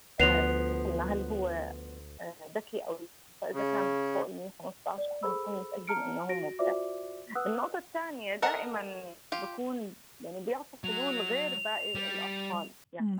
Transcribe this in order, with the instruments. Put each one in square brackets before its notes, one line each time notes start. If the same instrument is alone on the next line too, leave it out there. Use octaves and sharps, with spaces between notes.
[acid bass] D2 [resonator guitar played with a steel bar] F3 B3 [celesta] C7 F7
[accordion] C#3
[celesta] D5
G#4 A4 C5 B5 E6
A5 A#5 F6 C#7 D7
F#4 A#6 D7
F4 F#4 C5 D5 E5 D6
B4 F#5 D#6 E6 F#6
[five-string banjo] A4 A#4 D#5 F#5
F4 G4
[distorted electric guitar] F#3 [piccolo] F7
[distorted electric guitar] G3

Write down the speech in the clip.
آه، طفلنا هل هو ذكي أو فإذا كان فوق ال 115 إحنا بنكون متأكدين إنه هو مبدع. النقطة الثانية دائما بكون يعني بيعطي حلول غير باقي الأطفال. يعني